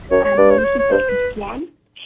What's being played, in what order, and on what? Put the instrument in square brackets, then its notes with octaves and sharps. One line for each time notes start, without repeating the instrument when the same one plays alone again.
[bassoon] F#2 [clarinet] C#5
[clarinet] C#5
[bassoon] G2 [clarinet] D5
[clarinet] C#5
C5
C#5
C#5
[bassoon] G2 [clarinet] C5
[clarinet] B4